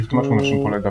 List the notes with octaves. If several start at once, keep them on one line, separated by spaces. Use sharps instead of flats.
C#3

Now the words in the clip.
wytłumaczył, na czym polega